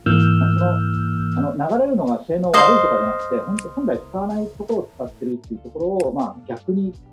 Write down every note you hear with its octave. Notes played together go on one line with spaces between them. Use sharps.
G#2 E3 A#3 E6 F6 G6
C5 D#5 F5